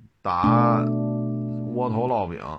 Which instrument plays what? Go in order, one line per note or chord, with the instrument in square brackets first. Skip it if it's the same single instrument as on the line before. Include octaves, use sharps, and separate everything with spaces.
[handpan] B2 A3 D4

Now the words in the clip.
打窝头烙饼，